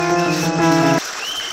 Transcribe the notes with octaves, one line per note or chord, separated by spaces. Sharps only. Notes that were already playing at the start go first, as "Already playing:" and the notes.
Already playing: E3 F4
F3
D#3
E3
E3 E4
D3
C#3